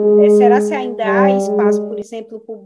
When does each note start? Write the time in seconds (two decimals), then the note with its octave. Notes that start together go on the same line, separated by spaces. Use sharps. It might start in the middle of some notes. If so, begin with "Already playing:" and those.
Already playing: G#3
1.04 G3
1.45 G#3